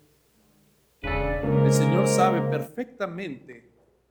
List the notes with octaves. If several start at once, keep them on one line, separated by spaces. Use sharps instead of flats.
E1 C#3 D4 A4 B4
C#2 C#3 G#3 A#3 A#4 C5